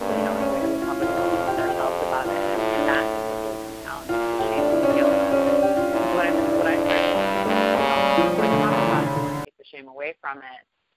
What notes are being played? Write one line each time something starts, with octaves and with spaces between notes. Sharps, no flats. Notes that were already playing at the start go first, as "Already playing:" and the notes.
Already playing: G2 A#3 C#4
A3
C#4
E4
F4
F2 F4
F4
F4
G4
F4
F2 G4
G2 F4
A2 E4
D4
E4
A#2 F4
A2 G4
D4
F2 E4
C#4
D4
G2
D4
F2 C#4
D4
G4
F4
A#2 E4
G2 D4
E4
D4
E4
F2 D4
E4
D4
E4
F2 D4
G2 G3
G3
G2 A3
C#3 A#3
G3
F3
C#3 A3
D3
A#2 C#3
E3
D3
C#3
D3